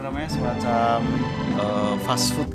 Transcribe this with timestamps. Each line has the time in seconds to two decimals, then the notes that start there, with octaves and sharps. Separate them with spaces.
0.25 E2 D3 A3 C4 A5
0.54 C6
0.84 C6
1.13 B5
1.42 B2 G3 B3 D4
2.01 A5